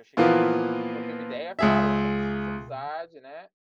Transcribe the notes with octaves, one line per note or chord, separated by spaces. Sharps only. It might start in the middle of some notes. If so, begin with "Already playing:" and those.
A#2 E3 F3 A#3 B3
C#2 G#4 E5